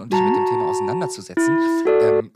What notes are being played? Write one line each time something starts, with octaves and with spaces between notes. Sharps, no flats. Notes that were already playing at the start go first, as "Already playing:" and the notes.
F#4 A5 A#5
E4
F#4 A4 D5